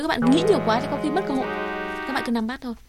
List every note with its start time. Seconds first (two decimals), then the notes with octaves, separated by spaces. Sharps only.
0.22 A2 E3 F#3 G#3
1.41 D#4 F#4 G4